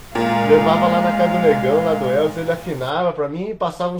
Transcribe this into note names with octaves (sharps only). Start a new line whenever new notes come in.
A#2 G#3 F5